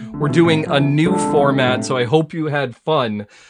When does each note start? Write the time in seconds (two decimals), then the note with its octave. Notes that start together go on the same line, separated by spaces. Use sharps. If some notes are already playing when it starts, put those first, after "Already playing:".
Already playing: A3
0.14 D3
0.21 E3
0.29 B2 D3
0.44 A2 C3
0.66 F3
0.75 C3 E3
1.06 D3 F3 G#3 D4 A4
1.21 C3
1.29 D3
1.36 C3 E3
1.57 B2
1.67 A2 C3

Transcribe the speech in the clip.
We're doing a new format, so I hope you had fun.